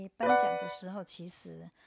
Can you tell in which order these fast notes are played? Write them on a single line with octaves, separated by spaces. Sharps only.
B4 D5 F#5